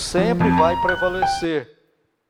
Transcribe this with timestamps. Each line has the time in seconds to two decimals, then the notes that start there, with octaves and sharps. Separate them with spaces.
0.18 F3
0.41 F2
0.58 A#5
0.89 F#6
1.22 G5